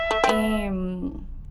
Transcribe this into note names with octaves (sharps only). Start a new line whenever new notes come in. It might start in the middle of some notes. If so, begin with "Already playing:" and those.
Already playing: E5
A3
C4
B3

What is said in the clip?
em,